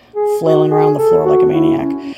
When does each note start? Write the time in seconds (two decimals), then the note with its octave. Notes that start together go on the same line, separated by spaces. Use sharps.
0.16 G#4
0.43 F#4
0.70 G#4
0.97 A4
1.25 F#4
1.52 E4
1.79 C#4